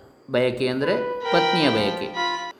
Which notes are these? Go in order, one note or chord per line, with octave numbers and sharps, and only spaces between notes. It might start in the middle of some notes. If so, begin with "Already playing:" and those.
B4
A#4 G5 B5
F3
F4 B5